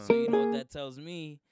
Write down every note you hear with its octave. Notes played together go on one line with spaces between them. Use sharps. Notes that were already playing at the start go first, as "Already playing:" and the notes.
A#3 A#4
A#3
G#4